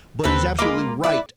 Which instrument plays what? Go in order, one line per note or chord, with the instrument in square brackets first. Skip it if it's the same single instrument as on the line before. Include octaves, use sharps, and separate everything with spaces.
[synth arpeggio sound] D#2 B6 [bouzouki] C4 A4 B4
[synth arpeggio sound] G#3 B5 D6 [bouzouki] A#3 F4
[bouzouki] E4 B4 [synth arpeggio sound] D5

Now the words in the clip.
But he's absolutely right.